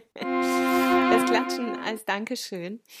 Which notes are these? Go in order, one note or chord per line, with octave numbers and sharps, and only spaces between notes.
C4 F4